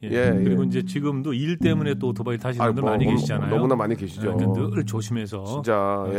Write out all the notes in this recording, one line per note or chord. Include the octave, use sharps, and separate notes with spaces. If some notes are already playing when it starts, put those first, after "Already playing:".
A#2 F#3 C4
A#2 G3 C4
D3 A3 C4
A2 G3 C4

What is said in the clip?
예. 예, 예. 그리고 이제 지금도 일 때문에 또 오토바이 타시는 아, 분들 뭐, 많이 너무- 계시잖아요. 너무나 많이 계시죠. 그러니까 늘 조심해서 진짜 어, 예.